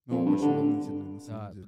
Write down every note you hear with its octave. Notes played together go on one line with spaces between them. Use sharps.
F2
G2
D3